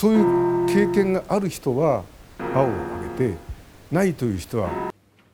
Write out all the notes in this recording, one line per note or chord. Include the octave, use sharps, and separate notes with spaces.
C#2 C3 F3
F2 C#3 F#3 A#3
C#2 C#3 F#3